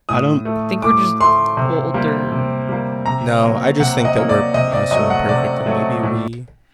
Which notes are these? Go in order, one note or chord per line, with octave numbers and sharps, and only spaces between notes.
A2 D#6
A3
A2 D6
A3 C6
C3
G3 A#3
C3
G3 A#3
C3 A#5
F#3 A#3
C3 F#5
D#5
F#3 A#3
D5
C3 D#5
D5
F#3 D#5
A3
F#5
C3 D5
F#3 A3
A2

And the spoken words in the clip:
I don't. I think we're just older. No, I just think that we're awesome and perfect, and maybe we,